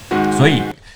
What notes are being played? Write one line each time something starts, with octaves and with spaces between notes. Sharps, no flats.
G#2 D#3 G#3 F#4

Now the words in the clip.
所以